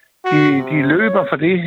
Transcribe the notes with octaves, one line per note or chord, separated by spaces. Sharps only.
F#4
C3
C#5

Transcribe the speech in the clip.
de, de løber for det.